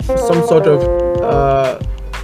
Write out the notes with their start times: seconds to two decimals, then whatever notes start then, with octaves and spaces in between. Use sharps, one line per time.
0.09 C4
0.22 A#3
0.35 A#3
0.48 A#3
0.60 G3
0.73 F3
1.24 A#3